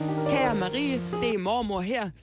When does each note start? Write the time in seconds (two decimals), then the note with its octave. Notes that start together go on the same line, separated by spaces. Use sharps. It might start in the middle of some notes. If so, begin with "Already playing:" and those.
Already playing: D#3 D4 D#4
0.08 G4
0.17 A#4
0.26 D5
0.34 C5
0.43 D#3 A#4
0.77 F3
1.13 G#4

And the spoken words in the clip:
Kære Marie, det er mormor her.